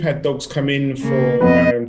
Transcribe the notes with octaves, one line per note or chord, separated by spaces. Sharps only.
C#3 A#3
F2 F3 B3 B4 D#5